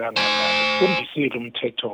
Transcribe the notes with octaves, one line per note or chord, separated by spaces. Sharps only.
C5 G#5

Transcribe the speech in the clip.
kangangani ukufundisile umthetho